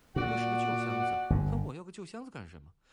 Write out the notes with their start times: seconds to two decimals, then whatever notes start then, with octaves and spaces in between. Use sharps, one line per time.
0.16 A#2 F#4 D5 F#5
1.30 G1 D3